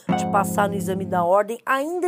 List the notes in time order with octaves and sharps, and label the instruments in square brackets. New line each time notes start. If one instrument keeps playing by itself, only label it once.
[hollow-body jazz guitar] F2 G#2 F#5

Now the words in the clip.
de passar no exame da ordem, ainda